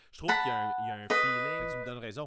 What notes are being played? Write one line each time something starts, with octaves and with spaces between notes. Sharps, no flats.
F#5 A5 B5
B4 D#5